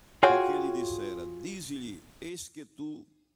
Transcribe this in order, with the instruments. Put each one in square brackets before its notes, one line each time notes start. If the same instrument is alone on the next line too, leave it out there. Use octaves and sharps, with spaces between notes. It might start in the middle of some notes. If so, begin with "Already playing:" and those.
[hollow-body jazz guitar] F4 F#4 G#4 C#5 G5